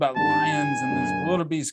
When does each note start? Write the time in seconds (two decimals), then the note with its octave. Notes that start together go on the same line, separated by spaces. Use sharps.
0.16 G#1 G2 D#3 A5
0.52 G#5
0.89 F#1 F#2 D3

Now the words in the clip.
by lions, and this wildebeest